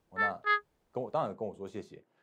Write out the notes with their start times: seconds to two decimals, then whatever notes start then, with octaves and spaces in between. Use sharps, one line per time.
0.18 A4
0.46 G#4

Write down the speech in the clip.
哦，那跟我当然跟我说谢谢。